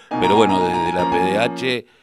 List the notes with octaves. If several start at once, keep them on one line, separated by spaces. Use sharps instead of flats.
B2 A#3 D#4 G#5
A#5
G#5
A#5
G#5
A#5
G#5
F3 A#3 C#4 A#5
G#5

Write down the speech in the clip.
pero bueno, desde la PDH